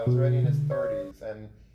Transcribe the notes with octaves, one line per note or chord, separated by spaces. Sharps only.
B2
D3
C#5